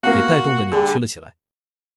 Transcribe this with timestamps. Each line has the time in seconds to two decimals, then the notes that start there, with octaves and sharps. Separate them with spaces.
0.03 A#3 B3 F#4 F5 F#5
0.72 D3 G3 D4 G#4 G#5